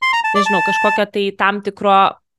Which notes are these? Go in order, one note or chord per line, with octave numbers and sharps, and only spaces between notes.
C6
A#5
A5
D5
A5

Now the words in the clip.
nežinau, kažkokio tai tam tikro